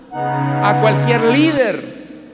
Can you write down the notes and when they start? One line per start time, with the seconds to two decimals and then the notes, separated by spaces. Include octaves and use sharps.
0.13 C#3 B3 D#4 F#5